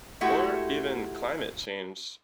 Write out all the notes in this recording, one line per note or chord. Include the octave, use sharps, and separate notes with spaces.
G#3 A3 E4 F#4 G4